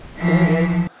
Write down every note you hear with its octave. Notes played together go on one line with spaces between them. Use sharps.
E3 F3